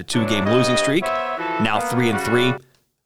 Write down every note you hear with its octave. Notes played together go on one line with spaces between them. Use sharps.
E3 F#3 D4
G2 B3 C#5 D#5
B3 C5 C#5 E5
E3 F3 E4 F#4 A4
A#3 B3
C#3 G3 F#4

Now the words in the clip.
a two-game losing streak. Now three and three.